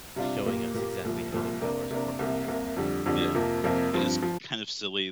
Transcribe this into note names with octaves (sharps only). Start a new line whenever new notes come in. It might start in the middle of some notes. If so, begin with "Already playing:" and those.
C3 G3 D4 F4
A#2 A#3 G4
A#2 A#3 G4
C2 A#2 F3
C2 A#2 F3
C3 A#3 D4 A#4
C3 A#3 D4 A#4
C2 C3 A#3
C2 C3 A#3
F2 D3 G3
F2 D3 G3
F2 C3 F3 A#3
F2 C3 F3 A#3
G2 F3 C4
F3